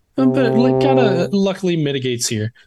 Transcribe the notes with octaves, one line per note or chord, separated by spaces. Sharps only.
C3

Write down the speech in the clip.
Uh, but it kind of uh, luckily mitigates here.